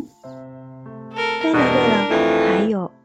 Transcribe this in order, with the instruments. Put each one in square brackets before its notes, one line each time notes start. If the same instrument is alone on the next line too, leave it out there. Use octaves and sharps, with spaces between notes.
[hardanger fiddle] A4 A#4
[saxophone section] E2 G2 B2 [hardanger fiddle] D4 A#4
[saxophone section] F2 E3 A3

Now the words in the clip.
对了对了，还有。